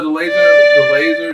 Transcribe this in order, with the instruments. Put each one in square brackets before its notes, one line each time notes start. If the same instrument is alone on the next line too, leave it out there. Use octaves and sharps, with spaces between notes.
[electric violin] D5